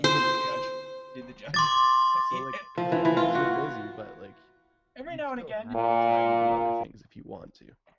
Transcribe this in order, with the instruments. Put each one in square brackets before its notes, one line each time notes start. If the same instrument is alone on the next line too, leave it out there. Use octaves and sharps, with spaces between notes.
[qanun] C5
[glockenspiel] C6 D6 A6
[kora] F3
E3
E3
F4
F#4
[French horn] A#2